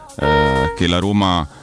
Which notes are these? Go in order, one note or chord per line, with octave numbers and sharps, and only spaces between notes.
A#4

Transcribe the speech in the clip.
eh, che la Roma